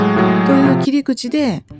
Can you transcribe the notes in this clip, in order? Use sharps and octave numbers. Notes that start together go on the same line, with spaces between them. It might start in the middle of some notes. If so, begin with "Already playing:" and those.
Already playing: A2 F#3 G#3
A2 F#3
C3 F3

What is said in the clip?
という切り口で、